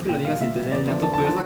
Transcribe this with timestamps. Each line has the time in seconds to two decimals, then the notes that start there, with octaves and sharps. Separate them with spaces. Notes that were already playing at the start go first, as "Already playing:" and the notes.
0.09 A#2 G5
0.25 G3 F5
0.40 A#2 E5
0.56 G3
0.72 E2 D5
0.88 D3 F3 D5
1.03 E2 A5
1.14 A5
1.19 D3 F3
1.25 A5